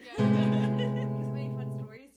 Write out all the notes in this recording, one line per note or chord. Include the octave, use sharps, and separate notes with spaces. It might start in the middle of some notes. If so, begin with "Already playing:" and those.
A2 C3 G#3 B3